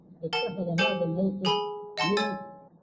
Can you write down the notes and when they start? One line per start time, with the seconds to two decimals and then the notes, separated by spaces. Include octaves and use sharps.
0.33 A#4 F#5 A5
0.78 G4 A4 C5 G#5 G6 C#7
1.45 G#4 A4 G#5 B5
1.98 D#5 F#5 A5 C6 C#7
2.17 C#5 G#5 E6 A6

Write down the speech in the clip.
اتخذ هذا الموقف من